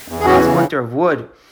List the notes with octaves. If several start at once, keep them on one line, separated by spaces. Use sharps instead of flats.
E2
G#4
E3 C#4 F#4
C#3